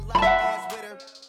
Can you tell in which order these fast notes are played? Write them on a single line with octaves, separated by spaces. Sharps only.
B5 A5 E5 F#5